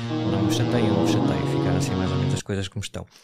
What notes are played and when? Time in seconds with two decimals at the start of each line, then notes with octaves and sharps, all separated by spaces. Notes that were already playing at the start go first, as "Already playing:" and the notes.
Already playing: A#2
0.10 D#3
0.25 E3
0.37 E3
0.42 D#3
0.57 E2 A#2
0.73 E2
0.89 E2
1.06 G#2
1.21 F#2 C#3
1.43 E2
1.64 F#2
1.85 B2
2.06 C#3